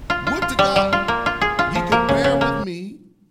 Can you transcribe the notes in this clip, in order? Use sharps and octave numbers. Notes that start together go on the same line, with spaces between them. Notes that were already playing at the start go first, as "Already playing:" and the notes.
F4
F4
F4
G3
G3
F4
A#3
F4
G#4
F4
F3
A#3
C#3
C#3
A#3